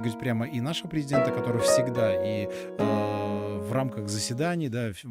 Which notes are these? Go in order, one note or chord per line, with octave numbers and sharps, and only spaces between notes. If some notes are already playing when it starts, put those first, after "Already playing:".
Already playing: A#3 E4 A#4
F#3 B3 E4 A#4 E5
C#5
D#5
C#5
G#3 C#4 G#4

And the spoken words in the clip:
говорить прямо, и нашего президента, который всегда и э, в рамках заседаний, да,